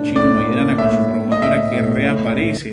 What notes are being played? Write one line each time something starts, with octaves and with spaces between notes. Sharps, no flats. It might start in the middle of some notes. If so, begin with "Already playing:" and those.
Already playing: A2 D4
A2 D5
A#3
A2 E5
A2
D#5
A2 E5
A2
A2
A2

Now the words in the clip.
chino Maidana con su promotora que reaparece